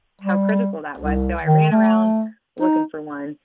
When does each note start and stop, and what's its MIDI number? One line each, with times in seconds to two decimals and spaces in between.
0.21 0.73 55
0.98 1.37 36
1.43 1.70 51
1.72 2.26 57
2.60 2.82 63